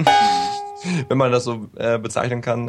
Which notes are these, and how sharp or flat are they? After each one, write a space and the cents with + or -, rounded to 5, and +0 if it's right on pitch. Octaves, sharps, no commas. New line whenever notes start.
G#4 -35 F#5 +10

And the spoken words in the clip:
Mhm wenn man das so äh, bezeichnen kann.